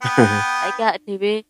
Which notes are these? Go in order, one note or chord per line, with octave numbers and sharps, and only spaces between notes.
B3 G5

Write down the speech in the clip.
saiki awak dhewe